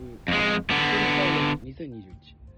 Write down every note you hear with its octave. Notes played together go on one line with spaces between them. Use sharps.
F2 G#3
D3 B3